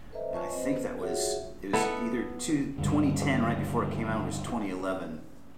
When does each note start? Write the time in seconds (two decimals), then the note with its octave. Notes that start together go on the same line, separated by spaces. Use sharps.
0.12 A4 B4 C5 D#5 E5 A#5
0.34 F4 B4 C#5 G#5 A5 C#6
0.50 C4 B4 C5 D#5
0.72 B3 B4
0.98 F4 F#4 G#4 C#5 E5 F#5
1.73 B3 E4 A4
2.78 C#2 G2 D3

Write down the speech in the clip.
and I think that was it was either two, 2010 right before it came out, or it was 2011.